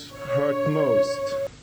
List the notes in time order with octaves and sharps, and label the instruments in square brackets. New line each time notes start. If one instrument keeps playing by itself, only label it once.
[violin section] C#5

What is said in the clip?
hurt most